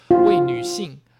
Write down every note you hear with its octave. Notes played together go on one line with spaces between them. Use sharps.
F4